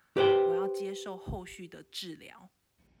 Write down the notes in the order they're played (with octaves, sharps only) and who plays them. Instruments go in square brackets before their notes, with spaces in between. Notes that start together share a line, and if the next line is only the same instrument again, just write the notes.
[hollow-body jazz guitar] G4 B4 C5 G5